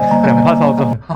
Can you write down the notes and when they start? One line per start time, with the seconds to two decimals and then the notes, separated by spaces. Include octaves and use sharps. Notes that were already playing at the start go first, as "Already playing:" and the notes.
Already playing: D3 G3 A#3 C5 D5 D#5 G#5
0.11 D3 G3 A#3 A#5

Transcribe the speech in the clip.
两趴超重